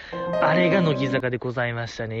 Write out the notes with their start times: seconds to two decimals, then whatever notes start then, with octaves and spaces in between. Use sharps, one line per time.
0.12 F3 C5
0.27 F3
0.33 D#5
0.41 C4 C#5
0.56 C4
0.71 G3 C#5
0.85 A#2
1.00 C#4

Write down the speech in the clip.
あれが乃木坂でございましたね。